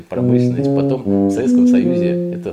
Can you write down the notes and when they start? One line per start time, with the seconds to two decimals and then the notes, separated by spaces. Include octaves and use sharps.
0.16 B2
0.58 C#3
1.06 G2
1.45 B3
1.83 F3